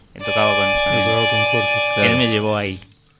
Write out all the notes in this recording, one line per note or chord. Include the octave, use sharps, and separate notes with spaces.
D5 G#5